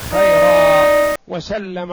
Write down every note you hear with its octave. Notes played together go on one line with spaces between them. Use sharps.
D#4 D5